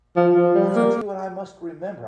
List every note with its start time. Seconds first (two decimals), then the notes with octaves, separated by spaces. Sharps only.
0.16 F3
0.36 F3
0.55 G3
0.75 A#3